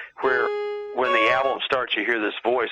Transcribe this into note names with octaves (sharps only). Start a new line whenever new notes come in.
G#4
C#5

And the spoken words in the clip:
where when the album starts, you hear this voice.